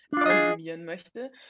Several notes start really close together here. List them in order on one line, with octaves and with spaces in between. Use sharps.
D4 F4 D5 D#5 G#4